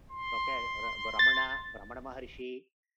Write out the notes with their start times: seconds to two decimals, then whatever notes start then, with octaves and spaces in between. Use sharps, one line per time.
0.11 C6
1.19 A6